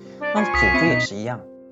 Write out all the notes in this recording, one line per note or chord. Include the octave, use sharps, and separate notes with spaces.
D4 D5
F4 G#5 B5 C#6
C2 D#6 B6
C4 E5 B5
B2 D#4